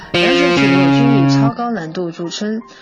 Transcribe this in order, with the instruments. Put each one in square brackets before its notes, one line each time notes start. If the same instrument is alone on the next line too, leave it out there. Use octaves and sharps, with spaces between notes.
[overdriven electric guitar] F3
C#3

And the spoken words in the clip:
两首曲目均以超高难度著称。